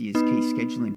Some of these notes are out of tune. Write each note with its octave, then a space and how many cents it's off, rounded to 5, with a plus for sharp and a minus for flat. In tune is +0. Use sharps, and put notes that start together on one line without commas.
B3 +0 D#4 +0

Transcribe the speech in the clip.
year's key scheduling